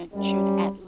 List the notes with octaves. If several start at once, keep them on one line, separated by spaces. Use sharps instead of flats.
F#2 G3